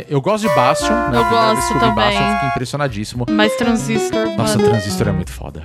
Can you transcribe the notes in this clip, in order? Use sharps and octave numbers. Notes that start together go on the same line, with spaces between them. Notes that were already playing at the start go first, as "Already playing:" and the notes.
D5 B5 C#6
D4 F4
F4 F5 B5
F5 G#5 C#6
D#4
C5
B3
C#3
F#4
E4
E4
D3
G#4
D#5
F#3
D#3